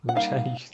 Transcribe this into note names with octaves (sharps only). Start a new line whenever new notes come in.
F#5
G3 A#3 D#4 F5